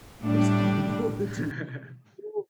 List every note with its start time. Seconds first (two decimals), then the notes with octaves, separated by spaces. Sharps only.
0.24 A2 G3 D4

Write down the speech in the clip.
A iskreno govoreći,